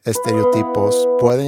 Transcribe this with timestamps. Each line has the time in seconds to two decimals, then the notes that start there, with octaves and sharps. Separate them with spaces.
0.15 B4
0.25 F5
0.34 D#5
0.43 B3
0.53 E4